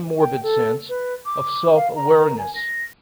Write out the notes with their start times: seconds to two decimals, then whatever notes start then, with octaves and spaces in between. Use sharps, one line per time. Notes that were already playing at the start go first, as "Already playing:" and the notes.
0.18 G5
0.43 A4
0.89 B4
1.26 D6
1.76 F5
1.96 A#5
2.39 G#5
2.55 A#6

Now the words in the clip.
morbid sense, of self awareness